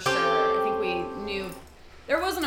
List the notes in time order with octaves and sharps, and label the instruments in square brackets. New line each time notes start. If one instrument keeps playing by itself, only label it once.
[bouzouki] C4 C#4 G4 A4